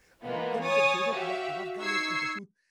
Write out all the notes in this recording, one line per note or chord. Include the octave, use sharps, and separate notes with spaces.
E3 G#3 A#3 B3 F4
C#5 G#5 D#6 A6
F#4 G4 E5 F5
D#4 C#6 E6 G#6 C7